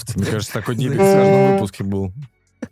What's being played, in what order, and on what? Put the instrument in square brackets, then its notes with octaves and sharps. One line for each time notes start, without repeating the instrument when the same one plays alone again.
[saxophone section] G3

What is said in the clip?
Мне кажется, такой дебик в каждом выпуске был.